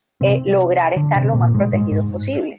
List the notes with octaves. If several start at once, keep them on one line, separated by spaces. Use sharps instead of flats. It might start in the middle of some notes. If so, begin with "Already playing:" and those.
C3 C4
D3 D4
C3 C4
A#2 A#3
G#2 G#3
G#2 G#3
G#2 G#3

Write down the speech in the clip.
eh, lograr estar lo más protegidos posible.